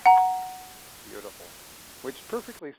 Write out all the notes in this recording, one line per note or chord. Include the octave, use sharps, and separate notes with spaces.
F#5 A#5